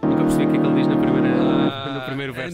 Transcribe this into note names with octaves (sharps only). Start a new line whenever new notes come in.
D#3 G3 A#3 C#4 D#4 F4